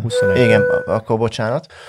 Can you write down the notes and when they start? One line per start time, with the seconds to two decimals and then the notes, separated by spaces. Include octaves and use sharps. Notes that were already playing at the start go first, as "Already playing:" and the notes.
0.10 B4